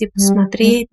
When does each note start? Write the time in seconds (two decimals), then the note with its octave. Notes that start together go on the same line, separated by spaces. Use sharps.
0.16 G3
0.61 G#3